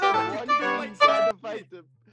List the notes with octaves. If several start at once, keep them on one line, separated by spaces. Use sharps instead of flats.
G4
A2 A4
D5
G3 B3 D4 C#5
D5
C#3 E5